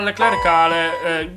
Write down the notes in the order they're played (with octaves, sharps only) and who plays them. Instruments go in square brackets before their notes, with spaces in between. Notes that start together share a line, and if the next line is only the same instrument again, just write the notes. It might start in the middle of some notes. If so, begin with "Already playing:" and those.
[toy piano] B4 D5 G5 A#5 C#6 [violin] B5